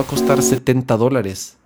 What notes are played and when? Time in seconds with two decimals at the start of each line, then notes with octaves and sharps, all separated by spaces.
0.16 A#3 C#4 F#4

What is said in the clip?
a costar 70 dólares.